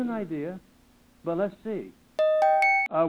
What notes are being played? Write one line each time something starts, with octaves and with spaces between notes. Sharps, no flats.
D#5
G5
C#7